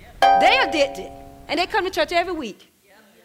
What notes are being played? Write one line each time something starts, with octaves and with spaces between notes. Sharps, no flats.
C#3 G5